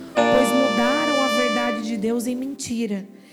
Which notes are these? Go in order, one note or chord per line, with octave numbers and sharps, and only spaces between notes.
A#2 D4 D5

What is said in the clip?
Pois mudaram a verdade de Deus em mentira